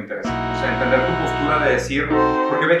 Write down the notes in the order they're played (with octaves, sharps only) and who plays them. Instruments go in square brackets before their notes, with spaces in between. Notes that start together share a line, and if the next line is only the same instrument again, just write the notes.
[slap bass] B1 A#3 [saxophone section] D#4 E4 F#4
[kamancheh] C4 C5 [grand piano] D#4 F#4 A4